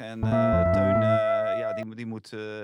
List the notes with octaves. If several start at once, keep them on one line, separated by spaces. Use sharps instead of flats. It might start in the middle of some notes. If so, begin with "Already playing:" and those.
A2
A#2 E5
F2
F2
G2
A2